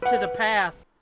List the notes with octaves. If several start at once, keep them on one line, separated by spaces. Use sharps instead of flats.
B4 F#5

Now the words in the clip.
to the path